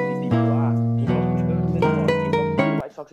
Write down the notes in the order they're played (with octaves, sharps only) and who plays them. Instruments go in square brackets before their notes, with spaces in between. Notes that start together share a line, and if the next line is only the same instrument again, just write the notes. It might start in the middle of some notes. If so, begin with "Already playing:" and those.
Already playing: [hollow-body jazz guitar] C#3 F#3 B3 D#4 B4
A#2 A#3 E4
E2 B2 F#3 B3
F#2 D#3 G#3 A#4
B4
A#4
D#3 G#3 C#4 E4 C#5